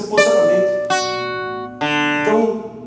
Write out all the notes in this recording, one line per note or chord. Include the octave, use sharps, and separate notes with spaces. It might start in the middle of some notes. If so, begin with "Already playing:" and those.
D5
F#4
D3